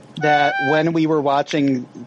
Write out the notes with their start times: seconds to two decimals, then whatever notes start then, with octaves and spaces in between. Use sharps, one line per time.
0.22 F#5
0.52 G5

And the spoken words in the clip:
that when we were watching